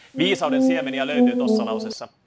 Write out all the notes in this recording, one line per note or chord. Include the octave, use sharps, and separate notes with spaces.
C4
C4
B3
A3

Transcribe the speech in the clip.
viisauden siemeniä löytyy tuossa lausessa.